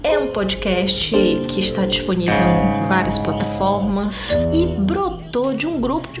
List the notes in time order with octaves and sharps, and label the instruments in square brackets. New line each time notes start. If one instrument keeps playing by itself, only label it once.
[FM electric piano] G#4 C5
A#3 D4 G4 A4 C5
[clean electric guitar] G#2 C#3
[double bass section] E2 [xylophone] D5